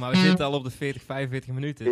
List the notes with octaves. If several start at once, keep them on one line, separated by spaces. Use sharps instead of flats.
F#3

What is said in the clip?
maar we zitten al op de 40, 45 minuten.